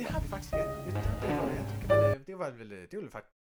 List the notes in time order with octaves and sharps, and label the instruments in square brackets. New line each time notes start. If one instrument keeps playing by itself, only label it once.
[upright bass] D#3
D3
[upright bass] C#3 [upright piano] D#5
[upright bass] G2
G#2
A2
A#2
B2
D3
C#3
C3
G#2
A2
[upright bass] G#2 [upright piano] D5